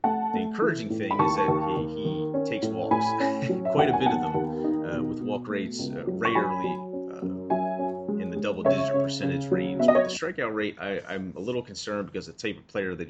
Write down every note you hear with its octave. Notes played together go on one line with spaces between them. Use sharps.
A3 F#5 A5
A3
E3
A2
B5
D#2 A5 C#6
D#2
D#2
D#3
C#4
A2
A2 G#5 B5
C#4
F#3
E5
D#2 F#5
G#5
B3 F#5 A5
D#2
D#4
B2
B2
A3
C#2
F#3
C#6
F#3 G#5 B5
F#3
C#4
F#2
F#3 E5 G#5
C#4
G#3
G#3
C#3 C#5 E5
C#3
C#3
F#3
B3 E5
D#5
C#5